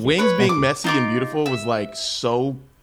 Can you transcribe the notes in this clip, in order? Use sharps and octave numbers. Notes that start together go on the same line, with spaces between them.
B4 C#5
D6
D#4 F4 D6
E5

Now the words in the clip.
you. Wings Thank being you. messy and beautiful was like so